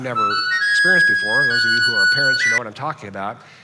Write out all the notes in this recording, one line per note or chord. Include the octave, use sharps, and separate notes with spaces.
E6
F#6
A#6
G#6
F#6
F#6
B6